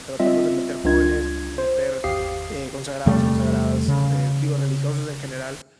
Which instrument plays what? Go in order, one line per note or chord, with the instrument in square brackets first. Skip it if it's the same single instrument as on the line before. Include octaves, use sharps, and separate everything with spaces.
[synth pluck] G3 C4 F4 D#5 E5
C#2 G3 D4 F4 G#6
C5
G#1 E2 G4 F5 D#6 C7
[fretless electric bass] E2 C3 G3 A3
C#3